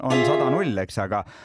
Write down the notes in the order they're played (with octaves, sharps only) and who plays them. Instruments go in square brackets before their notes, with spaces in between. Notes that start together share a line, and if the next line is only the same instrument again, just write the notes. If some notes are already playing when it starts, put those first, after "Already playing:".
[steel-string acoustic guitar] F4 G4 G#4 D5 E5 F5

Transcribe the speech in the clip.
on sada null, eks, aga,